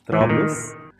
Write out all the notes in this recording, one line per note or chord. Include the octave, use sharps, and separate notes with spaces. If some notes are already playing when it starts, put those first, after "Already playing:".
E3
A#2
D#3